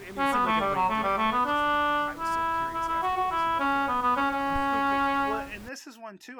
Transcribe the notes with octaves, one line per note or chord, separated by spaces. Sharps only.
C#4
B3
A3
G3
F#3
A3
G3
A3
B3
D4
E4
E4
E4
F#4
F#4
E4
C#4
B3
B3
C#4
C#4